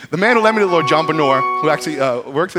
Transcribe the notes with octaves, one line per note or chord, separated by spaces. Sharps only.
B3 F#4 A5
C#6
C#6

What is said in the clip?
The man who led me to the Lord, John Benor, who actually uh, worked for